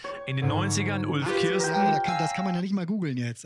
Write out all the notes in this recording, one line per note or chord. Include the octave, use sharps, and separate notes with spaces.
C#5
G#2 D3
F4 G4 B4
A#4 G5
F5 G#5 E6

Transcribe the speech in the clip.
In den 90ern Ulf 80er Kirsten. Jahre, da kann, das kann man ja nicht mal googeln jetzt.